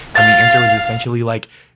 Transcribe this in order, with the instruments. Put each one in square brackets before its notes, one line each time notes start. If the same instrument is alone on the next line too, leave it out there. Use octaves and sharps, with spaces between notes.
[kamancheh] F5 [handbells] A6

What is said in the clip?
and the answer was essentially like,